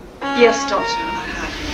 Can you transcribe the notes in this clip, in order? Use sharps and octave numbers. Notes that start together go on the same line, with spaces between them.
C#4
A#4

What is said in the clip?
Yes, Doctor.